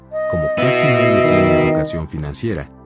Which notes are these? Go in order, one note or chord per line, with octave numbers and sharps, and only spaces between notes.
D#5
B3 E4 F#4
D#3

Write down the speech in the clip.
Como casi nadie tiene educación financiera,